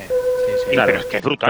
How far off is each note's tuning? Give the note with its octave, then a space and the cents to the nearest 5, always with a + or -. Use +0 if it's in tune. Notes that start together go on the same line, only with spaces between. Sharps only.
B4 +30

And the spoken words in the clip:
Sí, sí. Sí, pero es que es brutal.